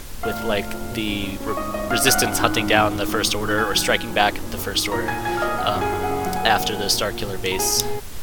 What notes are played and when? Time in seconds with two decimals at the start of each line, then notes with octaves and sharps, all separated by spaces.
0.23 F1 F5 F6
0.39 F1
0.56 F1
0.74 F2
0.90 B2
1.07 C#4
1.24 C#4
1.40 C#4
1.49 C#6
1.57 G#2 D#5 D#6
1.74 G#2 D#5 D#6
1.90 C#4 F5 F6
2.07 G#2 F#5 F#6
2.24 F#2
2.40 D#3
2.58 G#1
2.75 F#2
2.91 D#3
3.08 G#2
3.24 D#3
3.41 D#3
3.49 F#6
3.58 D#3 G#5 G#6
3.75 F#3
3.92 D#3
4.08 F2
4.24 F#2
4.42 F#1
4.58 F#2
4.75 D#3
4.91 A#2 A#5 A#6
5.08 A#2 G#5 G#6
5.25 F3 G#5 G#6
5.37 F6
5.42 A#2 D#5 D#6
5.58 F#2 F#5
5.75 F#2
5.81 G#4 G#5
5.92 F#2
6.03 F#5
6.09 C#3
6.26 F#3 F#5
6.36 G#5
6.42 A#3
6.48 F#5
6.59 B1
6.76 B1
6.93 B1
7.09 A#2
7.26 B1
7.43 B1
7.52 A#5
7.59 B1 G#4 G#5
7.77 B2